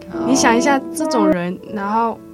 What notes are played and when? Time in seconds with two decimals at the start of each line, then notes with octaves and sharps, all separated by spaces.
0.11 A#2 G3 B3 E4
1.01 D#4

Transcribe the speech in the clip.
你想一下，这种人，然后。